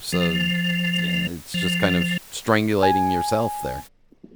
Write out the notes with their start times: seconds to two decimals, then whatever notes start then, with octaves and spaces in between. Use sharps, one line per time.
0.12 F3
1.54 F3
2.83 G#5